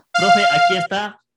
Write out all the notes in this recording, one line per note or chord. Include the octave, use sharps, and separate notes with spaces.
F5